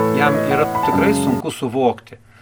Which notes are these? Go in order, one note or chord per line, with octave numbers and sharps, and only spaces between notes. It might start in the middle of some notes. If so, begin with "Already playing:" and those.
Already playing: A2 E3 A3 A4 B4 C#5
C#5
D#5
F#5
B5
A5
F#2 C#3 G#3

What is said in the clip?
jam yra tikrai sunku suvokti,